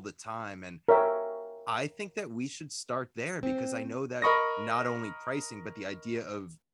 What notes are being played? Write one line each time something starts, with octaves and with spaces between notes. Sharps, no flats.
A#4 C#5 E5 G5
C4
A#4 D#5 B5 C#6 D#6 A#6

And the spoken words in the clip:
the time and I think that we should start there because I know that not only pricing but the idea of